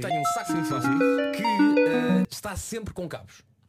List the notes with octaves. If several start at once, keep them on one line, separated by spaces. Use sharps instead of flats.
F5
E6
D#4
E6
C#4
B4
D5
A#5
D4
B4
B3
F#3